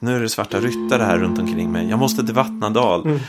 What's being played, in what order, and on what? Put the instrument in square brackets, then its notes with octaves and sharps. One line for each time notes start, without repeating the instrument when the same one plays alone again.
[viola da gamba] A3 [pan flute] F4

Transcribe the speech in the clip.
Nu är det svarta ryttare här runt omkring mig. Jag måste till Vattnadal.